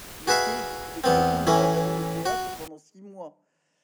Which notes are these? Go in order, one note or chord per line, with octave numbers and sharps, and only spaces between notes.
F#4 G#4 B4 E5 F5
E2 B3 C4
A2 E3 C#4 E4
F#4